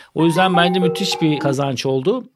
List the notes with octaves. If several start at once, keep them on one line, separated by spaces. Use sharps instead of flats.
E4
F#4
G5
A#4
G#5
D#4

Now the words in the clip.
O yüzden bence müthiş bir kazanç oldu.